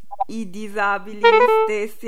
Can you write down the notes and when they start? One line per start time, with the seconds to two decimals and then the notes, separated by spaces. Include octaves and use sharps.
1.24 A#4
1.32 A4
1.40 B4
1.48 A4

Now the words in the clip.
i disabili stessi